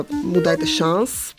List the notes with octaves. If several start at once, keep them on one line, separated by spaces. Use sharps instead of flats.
D4
E4
A#4
C#5
D#4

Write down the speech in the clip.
му дайте шанс.